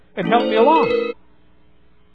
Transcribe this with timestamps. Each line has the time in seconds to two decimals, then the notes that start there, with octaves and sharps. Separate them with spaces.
0.23 A3 C#4 E4 A4
0.40 C5
0.57 A#4
0.76 A#4
0.83 B4
0.91 A#4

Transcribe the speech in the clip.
and help me along.